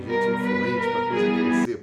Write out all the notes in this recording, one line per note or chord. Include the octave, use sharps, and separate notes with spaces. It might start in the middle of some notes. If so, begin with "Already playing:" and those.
Already playing: B2 G3 B3
A#4
B4
A#4
E3 G3 B3 G#4